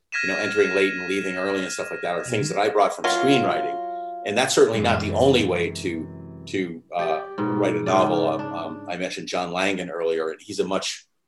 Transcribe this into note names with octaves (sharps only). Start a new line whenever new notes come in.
F6 G#6 A#6 B6 D#7 E7
F#3 F4
F#2 A2 C3 E3 F#3 G#3
G4 D5
G#2 B2
G#2 C#3 D5
D4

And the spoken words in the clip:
you know entering late and leaving early and stuff like that are things that I brought from screenwriting, and that's certainly not the only way to to uh, write a novel. Uh, um, I mentioned John Langan earlier, and he's a much